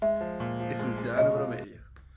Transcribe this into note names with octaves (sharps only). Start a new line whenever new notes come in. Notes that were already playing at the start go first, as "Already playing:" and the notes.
G#3 E5
F3
A#2
F3
G#3
G#3
B2 D#5
F4